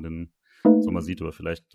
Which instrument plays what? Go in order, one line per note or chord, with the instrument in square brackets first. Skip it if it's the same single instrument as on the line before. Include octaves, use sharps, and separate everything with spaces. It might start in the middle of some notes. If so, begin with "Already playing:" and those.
[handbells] A3 A#3 D#4 B4